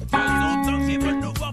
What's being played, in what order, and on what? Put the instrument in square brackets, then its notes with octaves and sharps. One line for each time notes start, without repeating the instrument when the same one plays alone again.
[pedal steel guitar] C#4 G#5 C#6 F#6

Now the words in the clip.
Je sous-entends qu'ils veulent nous voir